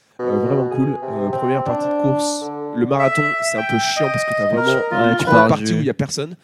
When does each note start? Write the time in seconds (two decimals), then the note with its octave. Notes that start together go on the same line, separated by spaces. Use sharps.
0.19 B2
0.71 G#4
1.02 C3
1.32 C4
1.66 D4
2.41 D3
2.99 E5
3.58 G5
3.97 D#5
4.57 A#4
4.91 F4
5.27 B4